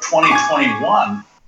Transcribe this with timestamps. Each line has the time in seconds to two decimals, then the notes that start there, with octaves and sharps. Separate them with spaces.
0.23 D6
0.27 C#6
0.31 G#5
0.35 G#6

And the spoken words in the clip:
2021,